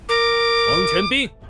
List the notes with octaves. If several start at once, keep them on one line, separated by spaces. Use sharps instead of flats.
A#4 D6